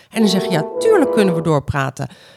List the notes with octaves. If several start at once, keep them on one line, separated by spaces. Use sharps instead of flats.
A3 B3 F#4 G4 A4 A#4
A#2 G#3 E4 B4